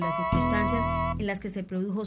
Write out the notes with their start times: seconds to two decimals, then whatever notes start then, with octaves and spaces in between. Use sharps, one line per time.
0.02 E5 B5 C#6
0.32 E1 E2 B3